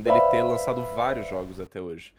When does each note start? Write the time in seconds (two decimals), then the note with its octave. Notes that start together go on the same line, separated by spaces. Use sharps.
0.05 B4 C5 D5 E5 F5 B5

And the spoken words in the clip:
dele ter lançado vários jogos até hoje.